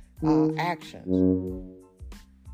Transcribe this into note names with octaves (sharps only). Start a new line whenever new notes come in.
D#3
F#2